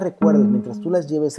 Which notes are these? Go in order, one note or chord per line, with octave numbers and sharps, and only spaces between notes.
G#3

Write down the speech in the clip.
recuerdes, mientras tú las lleves